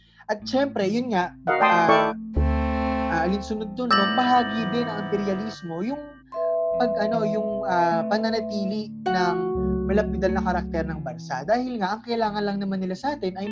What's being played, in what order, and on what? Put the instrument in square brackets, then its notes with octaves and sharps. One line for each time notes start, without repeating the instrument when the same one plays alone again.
[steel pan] F#4 A#4 D#5 F5 F#5
D5 G5 A5 C6 D#6
E4 A4 D5 A5 C#6
[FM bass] D2 [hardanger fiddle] A3 C4
[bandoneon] G#2 B3 E4 [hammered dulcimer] D5 [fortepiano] E6 [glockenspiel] G6 A#6 F#7
[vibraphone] B4 E5 C6
[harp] F#4 F#5
[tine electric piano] C#2 F#3 A3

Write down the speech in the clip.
At syempre, yun nga, uh, uh, alinsunod dun, no, bahagi din ng imperialismo yung pag ano yung uh, pananatili ng malapidal na karakter ng bansa dahil nga ang kailangan lang naman nila sa atin ay